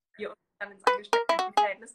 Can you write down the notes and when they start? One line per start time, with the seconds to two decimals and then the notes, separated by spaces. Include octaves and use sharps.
0.87 B4
1.13 A#4
1.29 E4
1.39 F#4
1.57 G#4